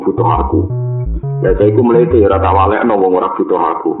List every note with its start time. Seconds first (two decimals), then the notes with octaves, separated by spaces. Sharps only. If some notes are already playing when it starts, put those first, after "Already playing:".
0.18 A#2
0.36 C2
0.52 F#2
0.70 B2
1.06 A1
1.23 C#3
1.48 G1
1.62 A2
1.94 E3
2.11 F2
2.32 F2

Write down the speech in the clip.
butuh aku. Ya saya iku mulai ya tak walek no wong ora butuh aku.